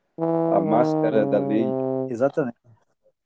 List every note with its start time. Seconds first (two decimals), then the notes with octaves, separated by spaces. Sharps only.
0.19 E3
0.65 D#3
1.11 C#3
1.57 C3